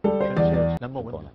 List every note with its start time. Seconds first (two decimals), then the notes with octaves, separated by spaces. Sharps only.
0.04 G3 A4
0.21 C5
0.37 E2 D5
0.53 D5